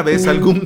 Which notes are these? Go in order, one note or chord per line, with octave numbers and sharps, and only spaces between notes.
F#3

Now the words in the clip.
vez algún